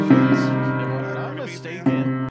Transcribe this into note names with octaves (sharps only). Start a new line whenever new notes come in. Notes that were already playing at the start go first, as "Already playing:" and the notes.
Already playing: D#3 G3
C3
C3
C3